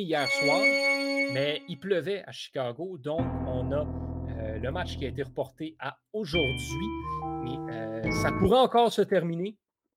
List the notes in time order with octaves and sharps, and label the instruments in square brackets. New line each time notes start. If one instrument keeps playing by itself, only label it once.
[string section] C#4 C#7
[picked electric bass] E1 B2 C4
[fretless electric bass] D2 B2 [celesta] D7 G7
[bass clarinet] E4
[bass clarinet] D#3 [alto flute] C6
[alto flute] E4 [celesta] G5
[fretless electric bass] G1 G#2 E3 [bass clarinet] B2 [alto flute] A3 [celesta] D#4 C#7